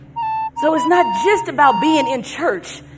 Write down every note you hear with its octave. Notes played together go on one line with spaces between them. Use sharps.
A#5
A5
A#5
B5
A#5
A#5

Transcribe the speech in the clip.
So it's not just about being in church,